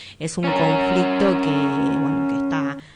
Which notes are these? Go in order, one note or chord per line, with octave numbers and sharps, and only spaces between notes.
C#4 A#4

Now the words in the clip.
Es un conflicto que, bueno, que está